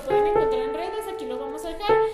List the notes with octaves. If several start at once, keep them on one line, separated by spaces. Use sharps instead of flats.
G#4
A4
A4